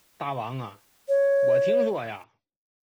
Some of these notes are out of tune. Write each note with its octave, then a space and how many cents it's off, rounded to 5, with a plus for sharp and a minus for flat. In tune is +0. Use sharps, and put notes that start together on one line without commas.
C#5 +0